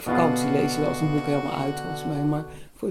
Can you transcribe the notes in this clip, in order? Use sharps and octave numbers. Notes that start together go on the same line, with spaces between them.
B2 D3 B3 F4 F#4 G#4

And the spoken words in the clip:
vakantie lees je wel een boek helemaal uit, volgens mij. Maar voor